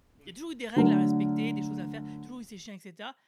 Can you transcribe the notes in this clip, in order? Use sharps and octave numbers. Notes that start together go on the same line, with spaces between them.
D3 F#3 A3 D4 A#4